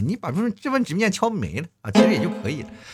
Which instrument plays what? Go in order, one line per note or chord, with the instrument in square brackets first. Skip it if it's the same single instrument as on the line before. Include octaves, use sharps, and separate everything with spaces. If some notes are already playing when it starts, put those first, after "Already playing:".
[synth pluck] G#3 A3 B3 C5